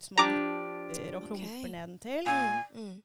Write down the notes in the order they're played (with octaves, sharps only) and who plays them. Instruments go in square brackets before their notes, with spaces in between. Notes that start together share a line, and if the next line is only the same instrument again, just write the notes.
[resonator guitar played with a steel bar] F3 D4 G4 [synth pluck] A#5 D6
[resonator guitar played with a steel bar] A#2 [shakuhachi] G#5